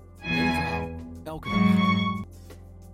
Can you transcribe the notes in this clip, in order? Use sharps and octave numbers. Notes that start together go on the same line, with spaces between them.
E2 E3 G#5
G#2 F#3 C#6
C#6